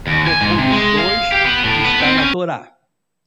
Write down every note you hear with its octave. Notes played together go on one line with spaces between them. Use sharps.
D#2
G#5
G#2
C3
G#3
F5
G4
B3
A2
B3
C4
C#4